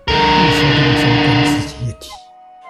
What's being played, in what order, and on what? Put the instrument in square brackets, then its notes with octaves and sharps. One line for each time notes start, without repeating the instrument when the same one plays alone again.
[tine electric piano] C2 A4 [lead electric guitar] D3 A#4